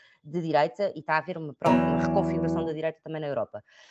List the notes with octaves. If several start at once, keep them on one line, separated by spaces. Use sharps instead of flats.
E2 E3 F#3 D4 A#5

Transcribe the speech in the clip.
de direita e está a haver uma própria uma reconfiguração da direita também na Europa.